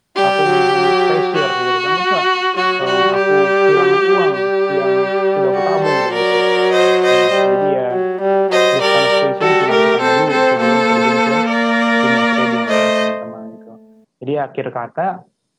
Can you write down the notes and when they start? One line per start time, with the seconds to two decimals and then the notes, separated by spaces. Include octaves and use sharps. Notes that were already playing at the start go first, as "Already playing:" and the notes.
0.16 G3 G4
0.46 F#3
0.76 F#3
1.36 F#4
2.55 F#3 F#4
2.85 G3 F#4
3.15 G4
3.74 F#3
4.04 F#3
4.34 G3 G4
5.54 F#4
5.83 A4 C5
6.12 F#3 A#4 D5
6.72 C5 D#5
7.02 C5 D#5
7.32 G3
7.92 F#3
8.21 G3
8.51 F#3 C5 D#5
8.81 G3 A#4 D5
9.10 G3
9.40 G3 F#4 A4
9.70 A3 G4 A#4
10.00 C4 A4 C5
10.30 C4 A4 C5
10.59 A#3 A4 C5
10.90 A#3
11.49 A#4 D5
12.68 A3 C5 D#5